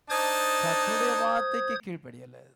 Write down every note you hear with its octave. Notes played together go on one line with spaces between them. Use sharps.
D4 D#4 C5 A5 D#6 G#6